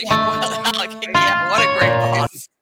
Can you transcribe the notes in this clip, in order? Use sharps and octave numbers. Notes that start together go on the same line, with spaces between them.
A3
F4
C#5
A#2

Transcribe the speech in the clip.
like, yeah, what a great boss.